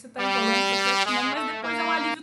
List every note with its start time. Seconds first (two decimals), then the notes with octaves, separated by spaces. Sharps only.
0.20 G3
1.06 G#3
1.34 A3
1.63 A#3